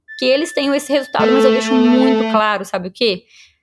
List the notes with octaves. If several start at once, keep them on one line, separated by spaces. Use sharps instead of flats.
A6
A3 A4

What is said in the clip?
que eles tenham esse resultado, mas eu deixo muito claro, sabe o quê?